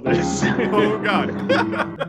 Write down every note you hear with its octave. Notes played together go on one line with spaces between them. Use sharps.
D#2 C#3 F3 G#3 F4
C2 B2 F#3
C2 C3 D#3 D4
G2 D3 F3 G#3
A2 E3 G3 D#4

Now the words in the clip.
this. Oh God,